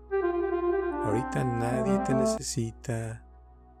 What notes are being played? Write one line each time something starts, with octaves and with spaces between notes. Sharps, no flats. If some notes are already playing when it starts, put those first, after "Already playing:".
G4
F4
F4
G4
F4
F4
G4
F4
D4
C4
A3
G3
C4
A3